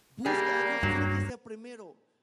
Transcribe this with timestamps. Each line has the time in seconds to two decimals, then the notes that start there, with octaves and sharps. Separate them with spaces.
0.25 G3 A#3 G#4
0.83 G2 F#3